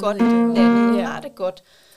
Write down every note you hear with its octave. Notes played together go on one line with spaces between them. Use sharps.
A#3
A#3